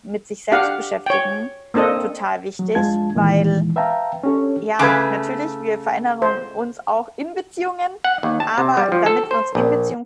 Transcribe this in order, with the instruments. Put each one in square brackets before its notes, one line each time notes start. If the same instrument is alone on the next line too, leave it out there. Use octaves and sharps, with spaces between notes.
[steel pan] D4 G4 F5 F#5
C#5 G5
A#3 C4 D4 A4 D#5
[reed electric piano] F#3
F2 G#3 D4 F4 A5 G#6
D#2 A#2 D#3 E3 G#3
B4 E5 F5 G5 A5 A#5
C#4 D4 G4 A4 C#5
[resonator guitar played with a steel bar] C#3 A3 [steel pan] B4 G#5 D6
[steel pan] C5
[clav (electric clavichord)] F#5
D#2
A5
C3
G3
F3
A4
C5
A#1